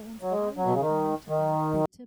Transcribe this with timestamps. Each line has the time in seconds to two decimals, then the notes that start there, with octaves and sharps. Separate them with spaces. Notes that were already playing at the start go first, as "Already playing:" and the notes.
0.21 F#3
0.32 G#3
0.57 F#3
0.65 B2
0.73 C#3
0.81 D#3
1.29 D#3